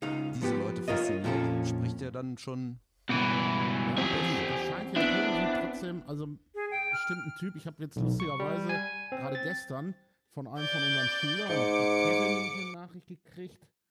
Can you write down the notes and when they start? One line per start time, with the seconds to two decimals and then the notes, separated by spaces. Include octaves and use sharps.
0.02 C#2 D#4 F5
0.41 F3 B3 G4
0.88 F4 A#4 C#5 D#5
1.24 F2 A#2 F3 C#4 A4
3.09 C#2 G2 B2 E3
3.98 E2 C4 G4 G#5
4.96 B3 C4 D4 E4
6.55 G#4
6.71 G5
6.93 F6
7.96 B1
8.20 C#6
8.40 G3
8.69 G#5
9.12 C4
9.35 A6
10.60 D5 G6
11.49 G#2 D6 C#7